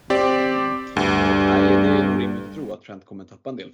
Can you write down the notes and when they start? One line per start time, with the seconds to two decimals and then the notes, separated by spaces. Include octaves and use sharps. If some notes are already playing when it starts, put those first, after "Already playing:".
0.10 C4 G4 D5
0.96 D2 G2